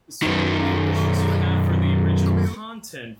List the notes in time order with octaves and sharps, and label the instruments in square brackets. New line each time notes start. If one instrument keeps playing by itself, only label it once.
[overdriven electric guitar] F#2 D#3